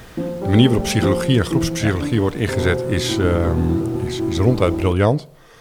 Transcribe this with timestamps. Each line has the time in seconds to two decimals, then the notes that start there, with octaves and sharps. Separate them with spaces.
0.17 F3
0.42 G3
0.53 A3
0.78 G3
1.02 F3
1.50 E3
1.99 D3
2.48 C3
2.58 B2
2.67 C3
2.97 B2
3.08 A2
3.21 G2
3.33 A2
3.46 B2
3.58 G2
3.69 A2
3.81 B2
3.94 B2
4.18 A2
4.43 G2
4.66 A2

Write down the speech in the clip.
De manier waarop psychologie en groepspsychologie wordt ingezet, is, ehm, is, is ronduit briljant.